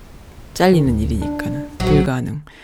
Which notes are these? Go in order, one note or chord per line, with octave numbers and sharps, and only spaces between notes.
D#3
D2
D4
A#1 F#3